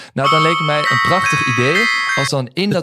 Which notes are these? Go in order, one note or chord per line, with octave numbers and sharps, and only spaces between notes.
C#6 D#6 E6 C#7 G7
D#6 G6 A#6 B6
G6 G#6 D#7
G6 A6 B6 C7 G7
G6 C7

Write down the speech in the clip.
Nou, dan leek het mij een prachtig idee. Als dan in de dat.